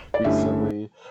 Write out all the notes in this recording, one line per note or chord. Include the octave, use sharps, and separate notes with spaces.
D5
G2 D3 A3 C#4 E4 E5